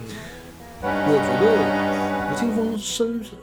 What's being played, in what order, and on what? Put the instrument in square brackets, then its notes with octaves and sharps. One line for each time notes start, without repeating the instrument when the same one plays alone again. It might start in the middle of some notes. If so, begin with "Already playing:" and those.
[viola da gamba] G2 D#4 [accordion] C#4 B4 F#5